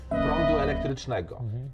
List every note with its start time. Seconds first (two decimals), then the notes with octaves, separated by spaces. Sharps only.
0.11 D1 F#3 A#3 B3 C#4 B4 D#5 E5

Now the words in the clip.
prądu elektrycznego.